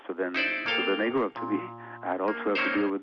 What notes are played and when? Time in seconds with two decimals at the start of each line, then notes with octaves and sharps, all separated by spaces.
0.34 D#4 E4 C5 D5
0.66 A#3 A4 F5 G5
1.36 A#2
2.28 A#3
2.55 A#3 C4 C#4 D#4 A#4 C5